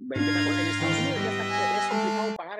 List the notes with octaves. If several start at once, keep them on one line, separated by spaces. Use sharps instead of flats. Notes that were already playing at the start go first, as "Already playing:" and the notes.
G#2 D4 F4 F5 A#5 G#6
E2 D#3 E3 G5
G3 B3 F#4 D#5 E5
G#5
G#3 A3 C4 D4 F5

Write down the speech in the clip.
empieza en Estados Unidos ya está, es complicado pagar